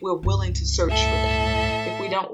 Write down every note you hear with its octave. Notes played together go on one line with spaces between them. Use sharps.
C#2 G2
A2 A4 E5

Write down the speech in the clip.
we're willing to search for them. If we don't